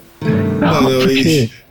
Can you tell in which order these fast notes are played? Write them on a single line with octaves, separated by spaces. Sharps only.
D#3 A3 C3 G2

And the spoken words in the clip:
Não, não, Porque-